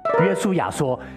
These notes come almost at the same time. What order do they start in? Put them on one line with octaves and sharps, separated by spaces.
E5 D5 A#4 B4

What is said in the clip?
约书亚说，